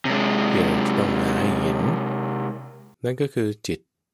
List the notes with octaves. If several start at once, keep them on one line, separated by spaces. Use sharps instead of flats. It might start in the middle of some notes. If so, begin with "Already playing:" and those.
C3 G#3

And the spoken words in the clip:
ที่เราจะต้องหาให้เห็นนั่นก็คือจิต